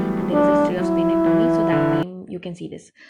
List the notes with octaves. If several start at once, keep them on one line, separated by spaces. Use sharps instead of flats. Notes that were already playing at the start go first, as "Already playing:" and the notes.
Already playing: E3 F#3 G3 A3 B3
A3 D4
F#3 E4
E3
D3